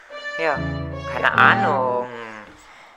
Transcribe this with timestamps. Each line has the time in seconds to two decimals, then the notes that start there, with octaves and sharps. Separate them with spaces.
0.13 D5
0.54 E2 C#3 E3
0.95 C#5
1.35 A#2 G3 A#3 C#4 G4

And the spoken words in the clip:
Ja, keine Ahnung.